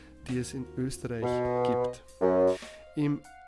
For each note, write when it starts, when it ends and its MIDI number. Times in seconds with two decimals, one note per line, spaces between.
1.23 1.88 47
2.21 2.50 42